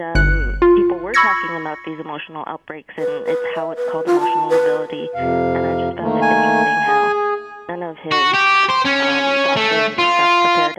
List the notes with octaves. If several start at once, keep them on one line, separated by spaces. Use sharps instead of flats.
G1 F#6 C#7
F4
B5 C#6 E6 G#6 A#6 C#7
B4
B4
E5
B4
F4
A5
B4
F2 C3 F5
D#3 A3 A#3
G#5
G#4
F#4
G4
C5
C#4
A3
F4